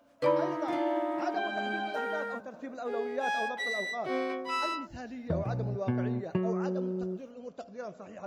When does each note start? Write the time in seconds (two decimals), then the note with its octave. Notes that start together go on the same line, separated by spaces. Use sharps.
0.22 D3 D#4 E4 B4 D5 B5
0.68 D4 F4
1.35 G#3 G5
1.94 A#4
2.87 G#4
3.21 G#5
3.59 B6
4.05 C4 F#4
4.47 B5 E6
5.30 E2
5.45 B1
5.88 B2
6.35 F#3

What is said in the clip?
أيضا عدم تحديد الأهداف أو ترتيب الأولويات أو ضبط الأوقات. المثالية وعدم الواقعية أو عدم تقدير الأمور تقديرا صحيحا.